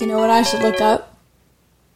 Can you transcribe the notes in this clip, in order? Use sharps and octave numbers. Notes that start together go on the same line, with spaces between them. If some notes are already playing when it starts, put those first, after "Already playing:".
G4
B5
A5
C#5
F#4
C#5